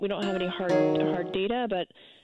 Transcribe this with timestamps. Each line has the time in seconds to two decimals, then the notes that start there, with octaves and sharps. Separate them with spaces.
0.22 F4
0.69 D#3 F#3 G#4